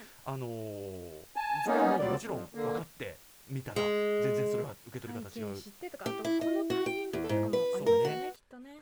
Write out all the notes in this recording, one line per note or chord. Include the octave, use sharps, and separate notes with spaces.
G#5 A5
A#3 B3 C#4 D#4
D2 A#2 F#3 G3 D5
F2
D3 A#3
G#3
G4
E4
D#5
F#4
G5
E2
G#2
B4
A#4
F#4